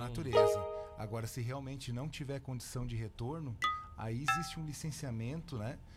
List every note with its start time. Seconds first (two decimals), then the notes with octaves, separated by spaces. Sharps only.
0.33 G#4 A#4 D#5
3.62 D#6 B6
4.28 G5 E6 G#6 A6 E7